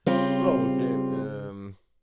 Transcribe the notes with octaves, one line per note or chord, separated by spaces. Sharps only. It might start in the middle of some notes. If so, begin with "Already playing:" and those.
C#3 G3 C4 F4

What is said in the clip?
trovo che ehm,